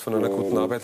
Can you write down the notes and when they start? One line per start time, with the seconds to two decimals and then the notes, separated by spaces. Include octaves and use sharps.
0.15 A2
0.20 G2
0.49 F#2